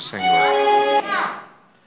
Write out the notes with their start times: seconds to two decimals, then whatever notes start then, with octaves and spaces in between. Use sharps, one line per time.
0.18 C#4 G#4 F#5
0.54 G#5